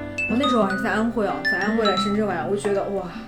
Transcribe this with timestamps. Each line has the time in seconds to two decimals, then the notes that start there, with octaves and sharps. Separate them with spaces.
0.18 E7
0.43 D#6
0.70 F#6
1.45 A6
1.61 A#6
1.85 E6
1.97 E6